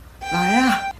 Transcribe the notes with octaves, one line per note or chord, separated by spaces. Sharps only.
G5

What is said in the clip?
来呀，